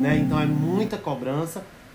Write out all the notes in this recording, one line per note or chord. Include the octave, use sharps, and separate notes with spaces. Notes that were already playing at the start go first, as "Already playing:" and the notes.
Already playing: C4
B2 F#3 A#3